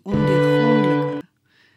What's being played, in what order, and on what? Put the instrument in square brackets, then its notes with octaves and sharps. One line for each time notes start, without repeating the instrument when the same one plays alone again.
[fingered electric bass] D3 [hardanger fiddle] B4